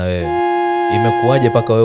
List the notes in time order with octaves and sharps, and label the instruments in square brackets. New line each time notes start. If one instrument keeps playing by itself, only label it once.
[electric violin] F4 G#5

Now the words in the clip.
wewe. Imekuwaje mpaka wewe